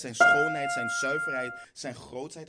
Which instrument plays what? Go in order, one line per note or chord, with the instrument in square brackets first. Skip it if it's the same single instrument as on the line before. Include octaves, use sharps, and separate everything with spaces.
[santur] F5